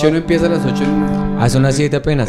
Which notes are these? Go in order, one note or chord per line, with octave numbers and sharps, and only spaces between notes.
D3 G3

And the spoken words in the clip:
show no empieza a las 8. En... Ah, son las 7 apenas.